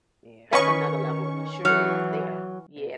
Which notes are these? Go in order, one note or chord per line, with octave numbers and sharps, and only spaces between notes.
D#3 C#4 B4 D#5 C#6
E3 F#3 F6 C#7